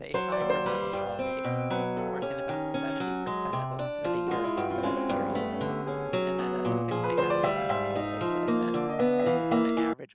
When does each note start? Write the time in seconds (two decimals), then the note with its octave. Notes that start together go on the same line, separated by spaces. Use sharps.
0.14 F#3 C5
0.32 D5
0.40 D#2
0.50 C5
0.66 G3 B4
0.93 G2
1.19 C4
1.45 B2
1.70 F#3 B4
1.96 D#2 A4
2.22 C#4 G4
2.49 D#3
2.74 C#4
3.00 F#3
3.27 G#3
3.53 C3
3.79 D4
4.04 F3
4.27 F#4
4.31 G#3 F4
4.44 E4
4.56 G2 F#4
4.70 F4
4.78 C4
4.83 G#3 C#4
4.97 C4
5.09 G2 B3
5.35 A3 B3
5.52 C#4
5.61 D3
5.69 G4
5.86 C#4 G#4
6.13 F#3
6.39 B3
6.65 A#2
6.91 F3 G#4
7.04 B4
7.17 D2 C5
7.30 D5
7.43 G3 E5
7.56 F5
7.69 G#2 E5
7.82 F5
7.96 D#4
8.21 F3
8.48 A#3
8.74 D3
8.89 D#5
8.99 B3 E5
9.19 E5
9.26 E3 F5
9.51 A#3 E5
9.77 E3